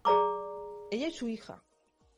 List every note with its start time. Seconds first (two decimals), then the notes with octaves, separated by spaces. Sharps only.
0.05 G#4 D5 A#5 D6